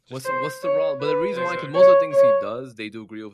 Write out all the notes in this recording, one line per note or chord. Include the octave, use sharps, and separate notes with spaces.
C5
C#5
B4
C5
C#5
C#5